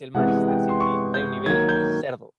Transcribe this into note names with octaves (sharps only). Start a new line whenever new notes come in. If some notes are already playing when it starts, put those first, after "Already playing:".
C3 E3 G#3 B3 F#5
G5
C6
C#6
G6
D#3 F#3 A#3 G#6
G6